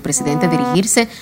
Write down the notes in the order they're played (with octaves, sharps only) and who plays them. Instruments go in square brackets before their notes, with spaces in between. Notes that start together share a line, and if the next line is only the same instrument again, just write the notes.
[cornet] B3